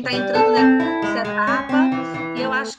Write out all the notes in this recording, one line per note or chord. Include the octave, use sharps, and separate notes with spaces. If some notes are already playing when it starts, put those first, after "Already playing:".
G3
A4
C4
E4
G#3
G#3
C#4
C4
E3
E3
A3